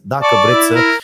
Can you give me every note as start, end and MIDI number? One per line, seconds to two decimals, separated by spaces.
0.22 0.69 74
0.22 0.44 81
0.22 0.44 85
0.51 0.91 64
0.75 0.96 70